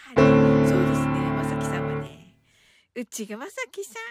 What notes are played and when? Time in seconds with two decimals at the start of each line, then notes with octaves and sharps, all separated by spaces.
0.16 D2 A2 D3 C4 C#4